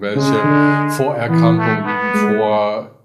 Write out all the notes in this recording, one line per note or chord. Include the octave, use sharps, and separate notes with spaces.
C#3 G#3
D3
E3 B3
A3
B3
G#3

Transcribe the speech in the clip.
Welche Vorerkrankungen liegen vor?